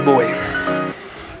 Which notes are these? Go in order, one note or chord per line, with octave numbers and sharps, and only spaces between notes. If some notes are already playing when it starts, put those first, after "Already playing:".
Already playing: C#3 F#3 D#4 D#5 D#6
F#6
D#3 F#3 C#4 D#5 D#6